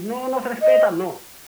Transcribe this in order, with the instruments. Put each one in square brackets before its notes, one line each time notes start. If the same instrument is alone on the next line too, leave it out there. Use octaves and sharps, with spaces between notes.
[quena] D#5